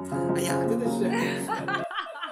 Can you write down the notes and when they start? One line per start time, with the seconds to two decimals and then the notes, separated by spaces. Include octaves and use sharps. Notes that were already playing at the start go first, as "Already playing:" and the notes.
Already playing: F#2
0.12 C#3 F3
0.29 F#2
0.49 C#3 F3
0.66 D#2
0.85 C#3 F#3 A#3
1.03 D#2
1.21 C#3 F#3 A#3
1.39 C#2
1.58 C#3 F3